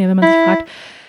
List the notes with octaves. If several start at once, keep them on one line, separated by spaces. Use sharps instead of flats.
E4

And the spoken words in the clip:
Ja, wenn man sich fragt,